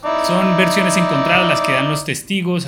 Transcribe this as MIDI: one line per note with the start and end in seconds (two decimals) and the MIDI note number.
0.05 2.03 63
0.05 2.03 64
0.05 2.03 74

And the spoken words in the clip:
Son versiones encontradas las que dan los testigos.